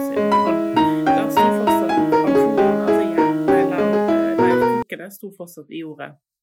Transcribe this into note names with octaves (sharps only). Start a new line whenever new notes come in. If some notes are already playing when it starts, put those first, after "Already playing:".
Already playing: C#4
G#3
B5
E4
D#3 A#5
C#4 G5
G#3 A#5
E4 A#5
G#5
D#3
A#4
C#4
G#4
G#3 G4
E4 G#4
D#3 A#4
C#4 G4
G#3
G#4
E4
B2 A#4
B4
A#4